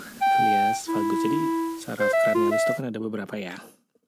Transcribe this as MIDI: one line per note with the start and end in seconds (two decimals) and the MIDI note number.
0.21 0.75 79
0.88 1.82 64
2.00 2.10 72
2.13 2.32 76
2.35 2.47 65
2.51 2.73 76